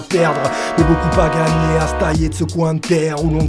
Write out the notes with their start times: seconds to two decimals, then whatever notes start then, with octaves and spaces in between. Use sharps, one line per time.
0.16 A#3 D#4 F#4 C#5 E5
0.78 B4 D#5